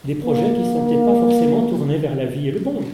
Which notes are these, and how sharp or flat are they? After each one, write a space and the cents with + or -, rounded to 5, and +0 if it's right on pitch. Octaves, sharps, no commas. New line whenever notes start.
A#3 +25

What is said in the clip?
des projets qui ne sont peut-être pas forcément tournés vers la vie et le monde.